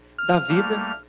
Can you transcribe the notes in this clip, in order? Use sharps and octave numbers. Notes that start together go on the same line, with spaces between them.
F6
G3 A3 A#3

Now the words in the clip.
da vida,